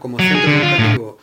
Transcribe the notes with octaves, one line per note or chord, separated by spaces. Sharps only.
F#3
G#4
D3
F4
A2